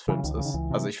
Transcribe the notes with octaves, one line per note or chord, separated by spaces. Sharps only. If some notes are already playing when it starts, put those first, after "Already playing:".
C#3 E3
C#2 D#3
C#3 E3
D#3
C#2 E3
C3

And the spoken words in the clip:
Films ist. Also ich